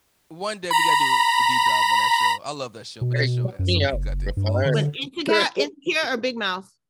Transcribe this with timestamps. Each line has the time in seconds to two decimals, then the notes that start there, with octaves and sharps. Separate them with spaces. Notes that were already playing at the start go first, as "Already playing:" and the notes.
0.71 A#5 B5
3.01 B2
3.59 F#2
3.93 F#1
4.37 G2
4.65 D3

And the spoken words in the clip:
One day we gotta do a deep dive on that show. I love that show, but Hey, that show has me so many up. goddamn flaws. right. But insecure, insecure or big mouth?